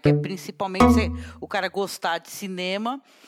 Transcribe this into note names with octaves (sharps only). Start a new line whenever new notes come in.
D3
E2 A#3 B3 B5 C#6 D#6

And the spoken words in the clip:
Que é principalmente ser, o cara gostar de cinema,